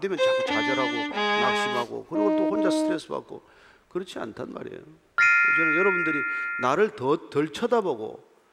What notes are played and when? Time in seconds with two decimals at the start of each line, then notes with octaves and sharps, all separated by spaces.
0.17 C5
0.48 D4
1.14 G#3
2.15 D#4
2.52 D#4
5.18 F6 A6 A#6 C7 D7 D#7